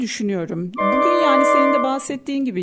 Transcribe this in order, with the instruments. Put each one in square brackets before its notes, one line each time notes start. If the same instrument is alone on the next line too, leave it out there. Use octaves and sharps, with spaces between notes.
[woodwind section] D#4 B4 D5 C6 D6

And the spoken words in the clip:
düşünüyorum. Bugün yani senin de bahsettiğin gibi